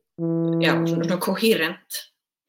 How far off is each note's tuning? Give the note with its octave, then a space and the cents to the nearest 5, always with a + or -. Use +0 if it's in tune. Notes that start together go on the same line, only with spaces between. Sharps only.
E3 +10